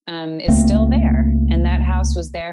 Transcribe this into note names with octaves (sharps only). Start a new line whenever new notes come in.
C#2 A3 A#3 C4